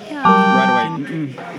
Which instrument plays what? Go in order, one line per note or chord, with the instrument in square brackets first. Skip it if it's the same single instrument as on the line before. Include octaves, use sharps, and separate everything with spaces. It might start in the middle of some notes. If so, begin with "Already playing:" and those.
[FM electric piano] F#3 G3 A#4 [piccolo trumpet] G5 [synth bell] A5 D6